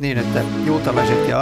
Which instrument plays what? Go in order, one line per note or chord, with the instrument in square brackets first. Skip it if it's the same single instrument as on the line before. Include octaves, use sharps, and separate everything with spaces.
[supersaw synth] A2 G#3 C#4 E4
[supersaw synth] D3 G#3 B3 D4 [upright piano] A4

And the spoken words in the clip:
niin, että juutalaiset ja